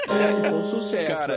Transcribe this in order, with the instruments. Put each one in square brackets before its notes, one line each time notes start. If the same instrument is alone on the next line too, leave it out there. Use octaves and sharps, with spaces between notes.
[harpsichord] G3 G#3 A#4 C5